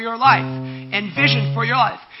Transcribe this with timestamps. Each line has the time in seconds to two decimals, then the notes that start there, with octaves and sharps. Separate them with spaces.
0.24 C3
1.16 C#3